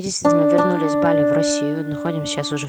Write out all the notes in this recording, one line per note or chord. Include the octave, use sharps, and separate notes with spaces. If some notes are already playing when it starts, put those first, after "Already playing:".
D4
D4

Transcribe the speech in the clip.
действительно вернулись с Бали в Россию, находимся сейчас уже